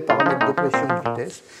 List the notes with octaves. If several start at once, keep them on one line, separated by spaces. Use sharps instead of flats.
A2 F4
D#4
F3 C#4
A2 D#4
F3
A#2 C4
F3
A#2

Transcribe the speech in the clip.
paramètres de pression et de vitesse,